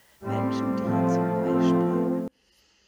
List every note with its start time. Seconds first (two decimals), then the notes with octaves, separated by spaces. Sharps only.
0.23 A2 G3 C4
0.83 A2 F3 A3 C4
1.43 A2 F3 A3 C4